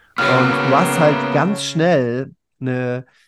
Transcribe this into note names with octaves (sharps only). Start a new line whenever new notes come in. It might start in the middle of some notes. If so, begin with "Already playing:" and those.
A2 C#3 F#3 A#3 B3 F6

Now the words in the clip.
Und du hast halt ganz schnell eine,